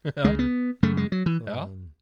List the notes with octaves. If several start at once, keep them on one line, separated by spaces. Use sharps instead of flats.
C#2 C#3 G#3
B3
F#2 C#3 A3
G#3
F#3
E3